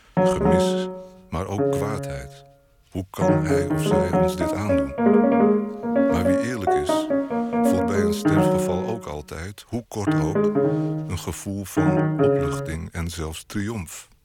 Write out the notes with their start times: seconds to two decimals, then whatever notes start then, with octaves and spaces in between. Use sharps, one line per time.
0.17 F#3
0.41 G#3
0.45 F#3
1.58 C#3
3.21 F#3
3.28 D#3
3.49 C#3
3.70 D#3
3.86 G#3
3.91 F#3
4.13 F#3
4.41 D#4
4.69 C#4
4.98 A#3
5.06 G#3
5.13 A#3
5.23 C#4
5.32 A#3
5.40 G#3
5.83 A#3
5.96 C#4
6.09 A#3
6.25 C#4
6.67 F#4
6.89 D#4
7.10 C#4
7.30 A#3
7.53 A#3
7.65 C#4
7.77 A#3
7.95 G#3
8.25 D#3
8.37 F#3
10.07 D#3
10.35 G#3
10.55 C#3
10.64 D#3
11.77 D#3
11.86 F#3
11.97 D#3
12.19 C#3